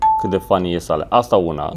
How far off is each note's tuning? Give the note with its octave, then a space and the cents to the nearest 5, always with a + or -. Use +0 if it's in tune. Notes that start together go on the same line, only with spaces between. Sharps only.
A5 -10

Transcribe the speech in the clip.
cât de funny e sale. Asta una.